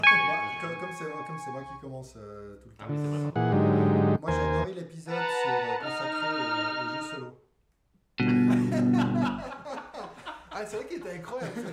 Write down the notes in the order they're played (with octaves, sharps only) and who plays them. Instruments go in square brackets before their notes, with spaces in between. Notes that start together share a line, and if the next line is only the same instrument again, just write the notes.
[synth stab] G#5 C#6
[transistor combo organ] D3
A#2 E3 G#4 F#5
G#2 D3 F#3 G#3 D#4 G4
D#2 A#4 C5 G#5
[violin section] B4 F#5 A5 A#5
D#4 F6
[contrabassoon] G1 [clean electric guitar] B2